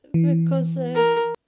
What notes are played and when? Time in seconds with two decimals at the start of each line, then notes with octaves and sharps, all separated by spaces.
0.14 E3
0.95 A#4